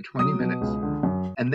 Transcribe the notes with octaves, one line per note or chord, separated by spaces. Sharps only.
F#3 D#6
B2
C#2
D3
F#2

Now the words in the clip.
20 minutes. And